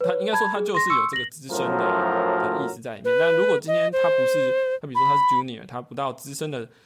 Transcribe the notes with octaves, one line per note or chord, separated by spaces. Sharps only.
B4 C#5
A5 B5 G#6
G#4
C6 A#6
C6 C#6 E6 C#7
A#6 F#7
F#2 A2 F3 F#3 A#4 C5
B4
D#5
C5
B5